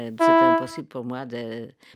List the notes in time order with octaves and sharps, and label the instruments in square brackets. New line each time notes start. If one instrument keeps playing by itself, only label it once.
[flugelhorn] E4